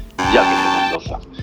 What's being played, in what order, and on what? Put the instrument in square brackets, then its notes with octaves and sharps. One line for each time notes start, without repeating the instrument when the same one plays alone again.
[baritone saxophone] F#2 [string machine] G5 A5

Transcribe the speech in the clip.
y alguien de Mendoza.